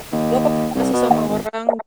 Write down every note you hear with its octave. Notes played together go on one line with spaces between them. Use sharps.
D#2
C2
B2
D#2
G#1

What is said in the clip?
lo komunikasi sama orang